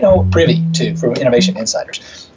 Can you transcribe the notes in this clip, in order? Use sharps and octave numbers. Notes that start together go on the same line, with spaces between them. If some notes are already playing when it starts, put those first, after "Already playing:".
E2
F#2
E3
F#3